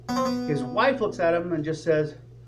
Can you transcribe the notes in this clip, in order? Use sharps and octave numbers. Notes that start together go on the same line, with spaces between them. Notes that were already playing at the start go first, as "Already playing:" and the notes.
B3
C4
B3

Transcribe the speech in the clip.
His wife looks at him and just says,